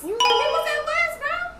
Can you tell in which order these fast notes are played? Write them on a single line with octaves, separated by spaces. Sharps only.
B5 G#5 A#4